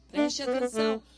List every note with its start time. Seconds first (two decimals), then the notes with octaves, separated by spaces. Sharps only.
0.17 D4
0.46 B3
0.53 C4
0.60 B3
0.75 A3